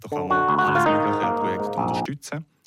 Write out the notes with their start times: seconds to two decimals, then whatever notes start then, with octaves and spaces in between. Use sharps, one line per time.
0.12 D3
0.30 D3 F#4
0.49 D2
0.58 F#4
0.68 D2
0.75 F4
0.86 D#3 D#4
1.05 G#2
1.23 A#3
1.42 G#2
1.60 G#2
1.78 A#1